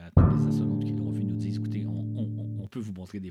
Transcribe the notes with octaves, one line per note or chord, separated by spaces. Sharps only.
A2 D3 F3 G3